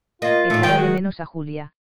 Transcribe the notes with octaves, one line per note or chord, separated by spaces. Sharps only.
A#3 F4 D#5
D#2 A2 A3
D#3 G#3 G5
F#4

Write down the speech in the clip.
Echará de menos a Julia,